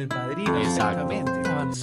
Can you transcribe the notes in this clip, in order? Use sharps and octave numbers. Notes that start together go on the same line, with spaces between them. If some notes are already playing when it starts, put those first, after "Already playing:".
E4
F2
F3
C4
C5
B4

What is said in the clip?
el padrino, Exacto. exactamente. Estaban Es